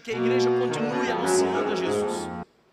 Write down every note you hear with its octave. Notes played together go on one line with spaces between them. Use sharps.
B2 A#3
D#3
D3 A#3
B2
F2 G#3
F#2
F#2
G#2
F2
F#2
G#2
F2 A#3